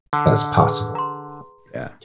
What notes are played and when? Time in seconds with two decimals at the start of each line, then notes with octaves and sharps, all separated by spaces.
0.13 D3
0.59 G#4 B4
0.95 A#5 C6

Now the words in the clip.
but it's possible Yeah.